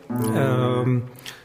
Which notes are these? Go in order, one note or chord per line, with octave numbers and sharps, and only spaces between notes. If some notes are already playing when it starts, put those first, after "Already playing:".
B2
A2